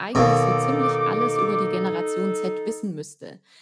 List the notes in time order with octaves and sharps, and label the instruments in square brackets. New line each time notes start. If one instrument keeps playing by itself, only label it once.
[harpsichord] D#2 B2 [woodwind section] D#4 A4 [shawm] D6